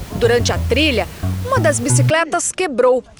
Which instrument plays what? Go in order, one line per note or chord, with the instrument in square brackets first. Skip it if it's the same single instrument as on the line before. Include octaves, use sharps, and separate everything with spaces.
[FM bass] A2
F#2
E2
F#2
A2
B2